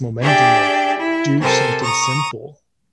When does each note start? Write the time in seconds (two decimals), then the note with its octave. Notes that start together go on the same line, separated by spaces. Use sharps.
0.21 D4 G4 G#4 D5 E5 G5
0.97 E4
1.40 C3 A4 A#4 C5 G#5
1.82 A#5 C#6 D#6